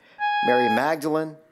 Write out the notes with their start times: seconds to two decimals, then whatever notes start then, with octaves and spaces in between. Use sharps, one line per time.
0.20 G#5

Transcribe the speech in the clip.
Mary Magdalene